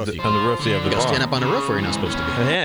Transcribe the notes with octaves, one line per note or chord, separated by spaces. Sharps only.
F4 C5
D3
D#2
C#3
G#2 E3
B3 C#4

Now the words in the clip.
roof, the, can- on the roof you have the you bar. stand up on a roof where you're not supposed to be Uh, Yeah,